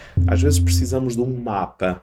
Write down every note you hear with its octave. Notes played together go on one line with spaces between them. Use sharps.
F2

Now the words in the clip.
Às vezes precisamos de um mapa,